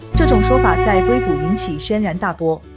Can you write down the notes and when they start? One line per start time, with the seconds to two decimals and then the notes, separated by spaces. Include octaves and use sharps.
0.14 A1 F#4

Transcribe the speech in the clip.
这种说法在硅谷引起轩然大波。